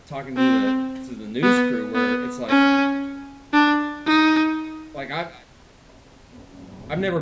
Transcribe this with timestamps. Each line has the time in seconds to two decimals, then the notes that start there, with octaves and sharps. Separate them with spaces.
0.37 C4
1.43 B3
1.95 B3
2.49 C#4
3.53 D4
4.07 D#4